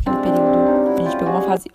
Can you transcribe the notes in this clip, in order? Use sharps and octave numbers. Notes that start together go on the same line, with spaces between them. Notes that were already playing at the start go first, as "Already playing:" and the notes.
C3 F3 G#3 C4 D4
C4 D4
C4
C#4 D#4
E4 F#4
F4 G4
F#4 G#4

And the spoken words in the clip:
aquele período. A gente pegou uma fase